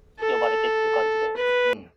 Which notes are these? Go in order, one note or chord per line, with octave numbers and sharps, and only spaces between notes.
A4
B4